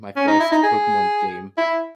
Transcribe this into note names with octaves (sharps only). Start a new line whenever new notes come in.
C#4
D#4
E4
D#4
G#4
E4